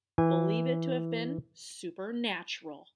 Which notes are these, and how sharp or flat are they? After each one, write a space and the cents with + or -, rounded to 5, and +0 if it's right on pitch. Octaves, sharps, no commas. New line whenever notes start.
E3 +0 G#5 -20